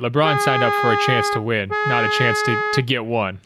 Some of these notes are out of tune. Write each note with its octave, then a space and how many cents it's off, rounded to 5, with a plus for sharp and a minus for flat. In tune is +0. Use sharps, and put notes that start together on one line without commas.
G#4 -25
G#4 +25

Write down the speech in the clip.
LeBron signed up for a chance to win, not a chance to, to get one.